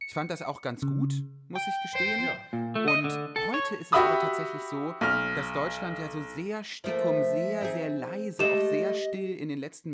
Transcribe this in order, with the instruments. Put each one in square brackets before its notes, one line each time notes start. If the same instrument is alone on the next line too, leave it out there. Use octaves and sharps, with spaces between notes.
[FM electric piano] C#7
C#3
[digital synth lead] G5
[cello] C5
[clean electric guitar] A#2
A3
D#5
D3
A4
C#5
[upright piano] F#4 G4 E5 B5 D#6 E6
B1 F6
[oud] F3 A3 A#3 [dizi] E5
[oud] C4 D#4 G#4
[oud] G#3 A3 [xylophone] G4 E7 [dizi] D#5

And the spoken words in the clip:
Ich fand das auch ganz gut, muss ich gestehen. Ja. Und heute ist es aber tatsächlich so, dass Deutschland ja so sehr stickum, sehr, sehr leise, auch sehr still in den letzten